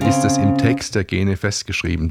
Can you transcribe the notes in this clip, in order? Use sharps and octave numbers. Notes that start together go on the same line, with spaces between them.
C#3 C4